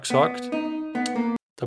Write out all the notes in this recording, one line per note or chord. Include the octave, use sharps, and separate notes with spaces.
B3
D#4
B3
A#3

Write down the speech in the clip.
gesagt, der